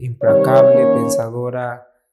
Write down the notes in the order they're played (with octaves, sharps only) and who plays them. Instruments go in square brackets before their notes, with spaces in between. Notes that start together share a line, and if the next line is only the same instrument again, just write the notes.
[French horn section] C3 D#3 G3 C4 C#5
D#3 A#3 C#4